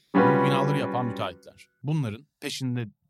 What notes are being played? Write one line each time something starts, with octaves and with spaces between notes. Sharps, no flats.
F#3 G3 C#4 F4 F#4 B4